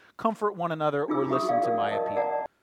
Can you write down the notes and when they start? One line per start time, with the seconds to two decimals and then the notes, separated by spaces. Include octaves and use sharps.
1.08 D4 D#4 F4 G#4 E6
1.28 E4 F#4 E5 C#6 D#6
1.49 D5 F5
1.63 A#4 D5
1.91 A#4 D#5 A5
2.16 D5 F#5 A5 A#5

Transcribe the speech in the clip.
comfort one another or listen to my appeal.